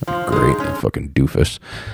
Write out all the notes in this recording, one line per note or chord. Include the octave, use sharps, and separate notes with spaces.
F3
G#3 D#4
C#4